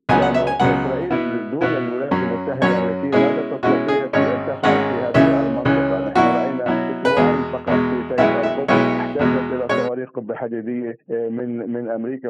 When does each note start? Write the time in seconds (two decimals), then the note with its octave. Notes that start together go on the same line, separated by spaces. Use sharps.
0.09 C#2 C#3 F#3 B3 G#5
0.22 F#5
0.34 E5
0.47 G#5
0.60 C#2 C#3 F#3 B3 F#5
1.10 B2 B3 E4
1.61 B2 B3 E4
2.11 F#2 F#3 C#4
2.62 F#2 F#3 C#4 C#5
3.12 B2 G#3 C#4 E4 G#4
3.63 B2 G#3 C#4 E4 F#4
3.88 G#4
4.13 G#1 G#2 G#3 C#4 C#5
4.63 G#1 G#2 G#3 C#4 F#5
5.14 C#2 C#3 E3 C#4 E5
5.65 C#2 C#3 E3 C#4
6.15 B2 F#3 E4 F#4
6.66 B2 F#3 E4
7.05 B4
7.16 E2 B2 G#3 G#4
7.67 E2 B2 G#3
8.18 B1 B2 G#3 B3 E4 E5
8.43 E5
8.68 B1 B2 G#3 B3 E4 C#5
9.19 E2 B2 G#3
9.69 B2 G#3 C#5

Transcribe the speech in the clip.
لأنه إسرائيل دون الولايات المتحدة الأمريكية ماذا تستطيع في أن تفعل في هذه المنطقة؟ نحن رأينا أسبوعين فقط في سيف القدس احتاجت إلى صواريخ قبة حديدية آه، من من أمريكا